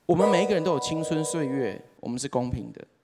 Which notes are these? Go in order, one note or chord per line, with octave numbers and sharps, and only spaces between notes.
A#4 B4 D5 D#5 F#5 B5